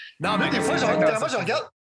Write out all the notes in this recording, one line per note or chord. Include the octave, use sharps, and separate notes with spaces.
F#2 D#3 G3
A3
A#3 D#4